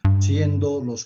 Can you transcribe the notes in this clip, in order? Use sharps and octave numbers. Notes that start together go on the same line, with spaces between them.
G2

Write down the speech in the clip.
siendo los